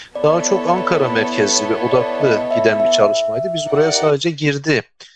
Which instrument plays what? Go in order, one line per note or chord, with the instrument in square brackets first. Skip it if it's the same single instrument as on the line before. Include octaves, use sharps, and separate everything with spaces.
[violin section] B3 E4 A4 C#5 [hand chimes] D5
[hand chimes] D5
D#5
E5
E5
[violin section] D#4 G4 A#4 D5 F#5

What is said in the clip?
daha çok Ankara merkezli ve odaklı giden bir çalışmaydı. Biz oraya sadece girdi